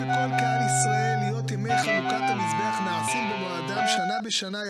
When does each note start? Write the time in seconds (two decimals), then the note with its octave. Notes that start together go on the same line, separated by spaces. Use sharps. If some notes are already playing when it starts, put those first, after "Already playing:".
Already playing: C3
0.08 F#5
0.31 F#5
1.69 C3 F#5
1.83 D3 E5
1.97 C3
2.04 F#5
2.21 G5
2.33 B2
2.38 A2 A5
3.07 C3
3.76 A3 F#5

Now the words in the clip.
וכל קהל ישראל להיות ימי חנוכת המזבח נעשים במועדם שנה בשנה